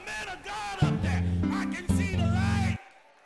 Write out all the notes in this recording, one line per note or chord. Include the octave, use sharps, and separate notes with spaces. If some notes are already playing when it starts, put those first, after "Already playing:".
D3 F3 G3 A3
F2 G#2
G3 C4 D4
F2 G3 C4
F2 A2